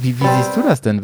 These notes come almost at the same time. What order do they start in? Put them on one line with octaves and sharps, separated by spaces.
B3 G3 C4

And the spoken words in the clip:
Wie, wie siehst du das denn?